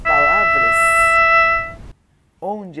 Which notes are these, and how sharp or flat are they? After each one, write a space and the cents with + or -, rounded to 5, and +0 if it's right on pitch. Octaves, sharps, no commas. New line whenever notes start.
E5 +10